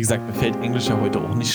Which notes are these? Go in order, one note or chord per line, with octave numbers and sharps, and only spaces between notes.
A#2
G#3 C4 G4
A#2
G#3 C4 G4
D#3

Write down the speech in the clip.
gesagt, mir fällt Englisch ja heute auch nicht